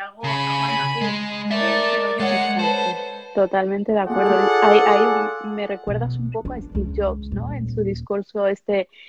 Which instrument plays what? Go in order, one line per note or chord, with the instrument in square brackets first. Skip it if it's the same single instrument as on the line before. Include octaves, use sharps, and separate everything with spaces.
[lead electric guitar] C#3 [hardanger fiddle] G#5 B5
[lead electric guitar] G#3
[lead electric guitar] A4 E5 [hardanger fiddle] A#4 D5
[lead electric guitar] G#3 [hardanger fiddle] C#5 F#5
[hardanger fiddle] A4 B4 [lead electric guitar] C5
[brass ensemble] F4 G#4 A4 D5 F#5
[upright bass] B2
D4
C#2
D#1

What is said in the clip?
algo, algo negativo, eh, creo yo. Exacto, totalmente de acuerdo. Ahí, ahí, me recuerdas un poco a Steve Jobs, ¿no? En su discurso este